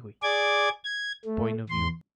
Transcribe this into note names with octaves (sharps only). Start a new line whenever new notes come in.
G#4 D5 D6 G#6
G#6
A3
E2 C6